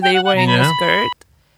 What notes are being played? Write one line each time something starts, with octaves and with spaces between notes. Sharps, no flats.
G5
F#5
F#5
A#5
B5
B5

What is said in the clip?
day wearing Yeah. a skirt,